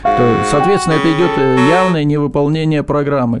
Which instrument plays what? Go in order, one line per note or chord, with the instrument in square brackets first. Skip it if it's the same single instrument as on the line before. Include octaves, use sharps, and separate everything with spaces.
[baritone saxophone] G#2 [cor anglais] F#4 [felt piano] F5
[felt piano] G5
[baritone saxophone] C#3
[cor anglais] A4
[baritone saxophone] F#3